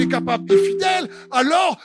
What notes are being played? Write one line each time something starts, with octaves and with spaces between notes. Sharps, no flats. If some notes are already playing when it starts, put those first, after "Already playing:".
Already playing: F3 C4 E4
G4